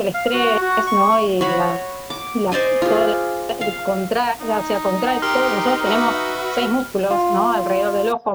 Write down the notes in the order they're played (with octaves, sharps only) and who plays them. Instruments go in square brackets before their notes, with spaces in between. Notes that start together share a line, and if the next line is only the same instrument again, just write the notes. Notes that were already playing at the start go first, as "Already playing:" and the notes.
[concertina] F5
F#4
F#4
C#6
[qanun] F#4 C#5 B5
D6
C5 D5 D#5 G#5
F4 G#4
F5
[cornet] D#4
[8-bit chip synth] G4 A#4 C6 [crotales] F6
[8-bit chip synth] F#4 B4 E5
[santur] F4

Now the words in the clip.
el estrés, ¿no? Y la, y la, todo o sea, contrae todo. Nosotros tenemos seis músculos, ¿no? Alrededor del ojo,